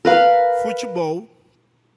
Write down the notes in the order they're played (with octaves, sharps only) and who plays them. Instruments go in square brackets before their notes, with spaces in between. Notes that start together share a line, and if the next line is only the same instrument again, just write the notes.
[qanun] A#4 B4 F5